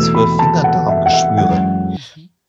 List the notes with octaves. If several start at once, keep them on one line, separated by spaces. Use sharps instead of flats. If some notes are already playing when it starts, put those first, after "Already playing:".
Already playing: E2 B2 A3 E6
B5
A5
F#5
E5
F#5
E5
F#2 E3 G#3 F#5